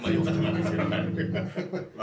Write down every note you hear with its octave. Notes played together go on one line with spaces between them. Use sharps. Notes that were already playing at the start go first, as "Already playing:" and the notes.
F#2 A2 E3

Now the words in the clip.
まあ浴衣なんですけど。